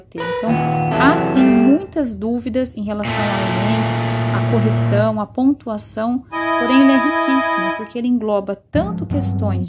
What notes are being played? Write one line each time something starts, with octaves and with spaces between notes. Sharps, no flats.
A#4 B4
D#2 A#2 B3
C3 E3 F#3 B3 E4 A4
G3 A3 C4
A#2 A3
E4 D#5 G#5
G#2 F3 G3 G#3
G2 F#3 B3 C4